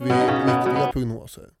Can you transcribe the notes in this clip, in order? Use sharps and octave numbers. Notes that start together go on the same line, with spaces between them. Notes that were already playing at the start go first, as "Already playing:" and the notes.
Already playing: C#4
B2 B3
D#4
C#3 C#4
B2 B3
B2 B3
B3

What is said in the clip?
vi riktiga prognoser.